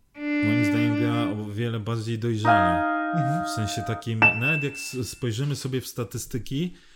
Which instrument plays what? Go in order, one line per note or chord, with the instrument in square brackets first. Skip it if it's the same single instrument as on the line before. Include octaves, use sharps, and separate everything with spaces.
[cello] D4
[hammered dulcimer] D#4 D#5 F5 G#5
[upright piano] E7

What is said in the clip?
moim zdaniem gra o wiele bardziej dojrzale. W sensie takim, nawet jak spojrzymy sobie w statystyki,